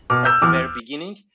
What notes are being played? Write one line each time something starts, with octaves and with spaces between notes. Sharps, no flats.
B2 D6 F6
E6 G6
E2 D6 F6